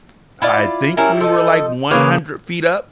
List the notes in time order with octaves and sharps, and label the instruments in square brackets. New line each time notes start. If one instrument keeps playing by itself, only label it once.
[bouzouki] E4 F4 D5
[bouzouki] F#3 G3 E4 [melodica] C#4 A#4
[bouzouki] F3 D#4 [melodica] A4
[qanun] C#3 A#3 G#4 [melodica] B4 C#5 D6 [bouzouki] F5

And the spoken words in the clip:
I think we were like 100 feet up.